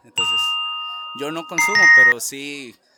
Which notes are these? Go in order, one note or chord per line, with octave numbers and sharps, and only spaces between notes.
A#5 D#6 F7
A#5 D#6 C7
A#6
C7